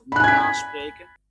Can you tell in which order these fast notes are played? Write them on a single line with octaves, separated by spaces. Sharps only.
B5 F#6 G#5 G#6 B6